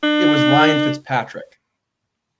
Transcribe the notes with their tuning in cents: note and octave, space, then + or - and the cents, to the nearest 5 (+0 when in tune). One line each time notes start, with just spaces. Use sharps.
D4 +40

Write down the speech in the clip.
it was Ryan Fitzpatrick.